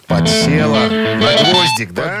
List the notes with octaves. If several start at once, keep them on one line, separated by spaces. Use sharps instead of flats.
E2
A3
E2
A2
A3
A3
A2
A3
D5
A2 E5
F#5
B2 A5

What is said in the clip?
Подсела на гвоздик, да?